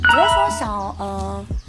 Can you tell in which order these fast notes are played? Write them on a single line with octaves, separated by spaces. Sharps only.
F#6 A#5 E6 E5 B5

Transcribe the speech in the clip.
我会说小呃，